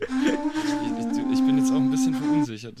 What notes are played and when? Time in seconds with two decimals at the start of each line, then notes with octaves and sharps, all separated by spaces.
0.09 C4
0.20 D4
0.43 D#4
0.55 D#4
0.65 D4
0.88 A#3
1.10 D4
1.22 C4
2.12 C4
2.21 D4